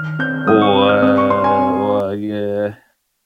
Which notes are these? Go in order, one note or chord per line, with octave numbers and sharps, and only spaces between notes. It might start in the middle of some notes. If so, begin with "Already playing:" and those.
Already playing: D#3 F6
C4 G6
G3 D#6
C#6
C4
F6
C4 D#6
C#6
C4 C6
G#5
C4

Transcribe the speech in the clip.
Og, eh, og, jeg,